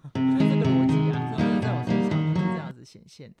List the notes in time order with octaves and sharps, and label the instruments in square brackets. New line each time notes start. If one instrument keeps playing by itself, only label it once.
[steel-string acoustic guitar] C3
D#3 G#3
C3
D#3 G#3
B2
G3 A#3 D#4
B2
G3 A#3 D#4
D#3
F#3 A#3